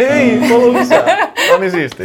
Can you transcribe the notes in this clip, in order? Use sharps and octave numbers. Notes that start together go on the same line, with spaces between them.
A1 B2